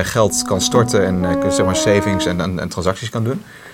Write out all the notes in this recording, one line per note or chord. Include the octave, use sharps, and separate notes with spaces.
B3
C#4
D#4